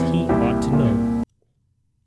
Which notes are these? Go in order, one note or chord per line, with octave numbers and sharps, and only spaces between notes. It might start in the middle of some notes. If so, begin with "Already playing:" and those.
Already playing: E2 C3 E3 C4
C2 A#2 E4 G4
C2 A#2